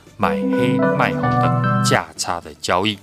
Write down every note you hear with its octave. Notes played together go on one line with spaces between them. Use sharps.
G3 B4
C4
B4
D3
E5
F#3 B4 D5
B3
B2 D5 F#5
E3 C6 E6
G3 E6 G6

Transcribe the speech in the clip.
买黑卖红的价差的交易。